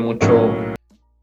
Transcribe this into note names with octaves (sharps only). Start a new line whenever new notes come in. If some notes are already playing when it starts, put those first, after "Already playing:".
B1 A2 F#3 A#3 C#4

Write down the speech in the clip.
mucho